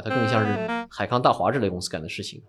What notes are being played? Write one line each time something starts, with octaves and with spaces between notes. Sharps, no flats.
C4
B3
A3
A#3